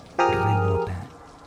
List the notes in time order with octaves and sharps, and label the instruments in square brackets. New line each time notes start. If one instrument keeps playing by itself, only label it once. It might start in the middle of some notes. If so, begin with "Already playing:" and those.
[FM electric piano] F3 G4 G#4 A#4 D#6 F6